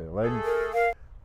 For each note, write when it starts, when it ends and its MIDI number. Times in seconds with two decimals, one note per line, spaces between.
0.22 0.72 57
0.22 0.72 68
0.22 0.72 69
0.45 0.63 70
0.73 0.86 70
0.73 0.89 77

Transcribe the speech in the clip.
Len